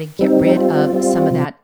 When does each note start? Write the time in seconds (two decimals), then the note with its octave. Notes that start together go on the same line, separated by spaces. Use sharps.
0.19 G3 C4 D#4
0.57 G3 C4 F4
0.93 G3 C4 F4
1.30 C3 F3